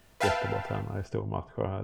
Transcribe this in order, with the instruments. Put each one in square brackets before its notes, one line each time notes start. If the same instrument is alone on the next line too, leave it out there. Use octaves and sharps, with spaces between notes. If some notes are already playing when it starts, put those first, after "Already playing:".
[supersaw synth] B4 E5 F5 G5 A5